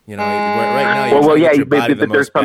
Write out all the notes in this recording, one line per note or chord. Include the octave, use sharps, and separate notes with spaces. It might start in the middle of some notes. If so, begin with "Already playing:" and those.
G#3